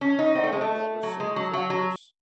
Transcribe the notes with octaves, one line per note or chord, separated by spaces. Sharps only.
C#4
D#4
C4
A3
G#3
A3
F#3
G#3
F#3
F#3
F#3